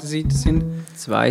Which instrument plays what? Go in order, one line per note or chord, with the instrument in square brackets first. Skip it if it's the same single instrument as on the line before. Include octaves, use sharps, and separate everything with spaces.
[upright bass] C#3
B3
E3
E3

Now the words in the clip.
Seite sind. Zwei